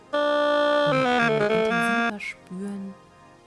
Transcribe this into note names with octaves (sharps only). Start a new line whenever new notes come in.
D4
C4
B3
A#3
A3
G#3
A3
A#3